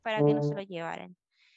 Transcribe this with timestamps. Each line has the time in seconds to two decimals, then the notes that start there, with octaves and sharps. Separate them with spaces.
0.18 D3